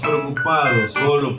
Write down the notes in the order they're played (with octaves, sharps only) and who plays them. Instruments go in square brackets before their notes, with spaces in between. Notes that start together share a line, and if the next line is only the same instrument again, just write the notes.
[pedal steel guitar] C#3 E5
F#6
[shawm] C5
[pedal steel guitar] A3 G4 [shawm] D4